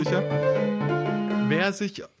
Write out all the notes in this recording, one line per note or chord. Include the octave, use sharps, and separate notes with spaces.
D3 B4
D5
D3 D5
C5
G#3 B4
D3
F4
G#3 F4
G#3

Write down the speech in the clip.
sicher. Wer sich